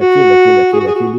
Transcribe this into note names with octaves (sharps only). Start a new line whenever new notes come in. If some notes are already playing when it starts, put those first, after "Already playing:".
Already playing: F#4
G#4
F#4
G#4
F#4